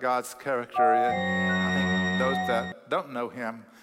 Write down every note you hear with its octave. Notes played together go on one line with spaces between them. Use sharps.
D#5 F#5 D6
F#2 C5 G5 A#6 C7
F#6
F#5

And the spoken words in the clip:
God's character. I think those that don't know him